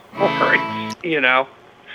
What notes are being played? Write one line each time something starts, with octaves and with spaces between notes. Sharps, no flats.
C#3 E3 A3 E4
A2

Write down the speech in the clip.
court. You know,